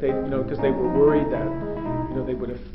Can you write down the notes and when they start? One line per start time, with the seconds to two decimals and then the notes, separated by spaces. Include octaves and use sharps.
0.08 G#3 C4
0.33 A2
0.58 F#3 A#3 C#4 D#4
0.84 F3 D#4
0.95 E4
1.07 A3 C#4 D#4
1.34 C#3 E4
1.59 E3 G#3
1.77 E4
1.86 B2 D#4
2.11 G#3 C4